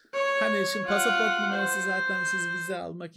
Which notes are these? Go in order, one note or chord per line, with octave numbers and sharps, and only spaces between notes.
C#5
F4 F#5
C5